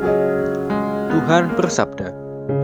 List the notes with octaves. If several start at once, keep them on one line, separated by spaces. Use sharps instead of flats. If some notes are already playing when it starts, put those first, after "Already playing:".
Already playing: F#3
G#3
B3
A#3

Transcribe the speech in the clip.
Tuhan bersabda,